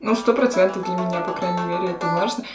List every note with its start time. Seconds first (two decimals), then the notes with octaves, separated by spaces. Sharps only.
0.09 G3
0.23 G3
0.39 C#4
0.54 E4
0.69 E3
0.83 A4
0.98 A3
1.13 D4
1.28 E3
1.42 A4
1.57 A3
1.72 D4
1.87 B2
2.01 D4
2.17 F#3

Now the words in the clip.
Ну, сто процентов для меня, по крайней мере, это важно.